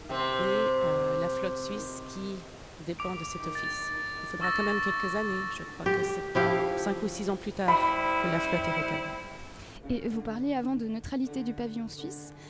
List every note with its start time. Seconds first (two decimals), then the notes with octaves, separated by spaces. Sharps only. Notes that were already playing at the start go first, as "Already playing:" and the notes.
0.09 C3 C4
2.99 D6 D7
3.55 A6
4.41 C#6 E6 A6 A#6
5.86 G4
6.35 F3 E4 G4 F5
7.68 G3 E4 C5 B5